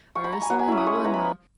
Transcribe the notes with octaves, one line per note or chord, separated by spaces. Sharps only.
C#6
B5
A#5
G#5
F#3 F#5
G#5
C#4 E4 B5
D#6
G#3 C#6
B5
B3 E4 A#5
B5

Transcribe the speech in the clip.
而新闻舆论呢，